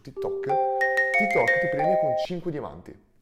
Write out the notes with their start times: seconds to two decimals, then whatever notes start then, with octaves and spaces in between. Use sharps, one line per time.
0.17 G4
0.49 C5 G5
0.81 C5 A#6
0.97 A#6
1.14 F5 C#7
1.31 C7
1.48 C5 A#6
1.79 G5
1.84 D#5